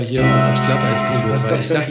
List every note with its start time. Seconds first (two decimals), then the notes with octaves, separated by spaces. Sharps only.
0.18 C2 G#3 C4 D#4 F#4 E5 E6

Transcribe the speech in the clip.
hier auch aufs Glatteis geführt, hast weil ich dachte,